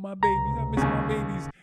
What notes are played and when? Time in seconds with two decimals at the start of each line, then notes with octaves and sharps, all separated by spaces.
0.23 C#2 C3 A#5
0.77 D#2 C#3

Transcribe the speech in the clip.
my babies. I miss my babies.